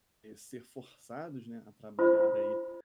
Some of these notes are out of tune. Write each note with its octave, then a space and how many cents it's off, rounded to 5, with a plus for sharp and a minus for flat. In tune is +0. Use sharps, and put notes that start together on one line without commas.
F4 -35 C5 +0 B5 +0